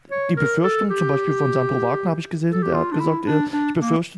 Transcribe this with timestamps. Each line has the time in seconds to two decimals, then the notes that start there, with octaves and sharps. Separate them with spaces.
0.11 C#5
0.37 A#4
0.63 A4
0.90 G4
2.51 A4
2.62 G4
2.73 F4
2.92 D4
3.00 E4
3.26 D4
3.53 D4
3.80 A#3